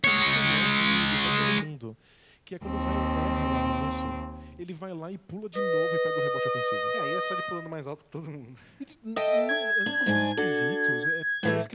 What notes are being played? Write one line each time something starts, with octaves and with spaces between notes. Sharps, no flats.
G#3 C#5
D#2 C4
B4 D#5
A4 D#5 E5 G5
G#6
D4
G#2 D4 G#5
D4 F#4 A4
A2 E3 A3